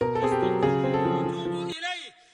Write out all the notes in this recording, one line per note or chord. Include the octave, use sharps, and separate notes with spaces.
B2 A#4
A4
C4 G#4
G4
F#3
C#3 G#4
C4
A4
F3
F3
F3